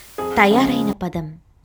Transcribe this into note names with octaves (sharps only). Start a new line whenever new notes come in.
F2 G#4
C#3 F3 G#3